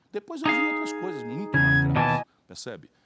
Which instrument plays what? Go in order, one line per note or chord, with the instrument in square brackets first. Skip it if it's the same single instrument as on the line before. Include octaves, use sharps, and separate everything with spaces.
[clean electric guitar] D#4 G#4 F5
[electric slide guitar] E2 C#3 [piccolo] G#6
[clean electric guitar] D#2 B2 E3 [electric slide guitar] D#5 G#5 [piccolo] A5